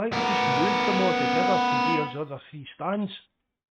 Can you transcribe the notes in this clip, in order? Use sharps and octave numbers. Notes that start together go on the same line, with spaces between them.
B3 A#4